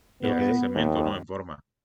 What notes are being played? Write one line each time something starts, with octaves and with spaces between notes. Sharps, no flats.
B3
D#2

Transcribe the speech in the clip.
Y es de cemento, ¿no? En forma.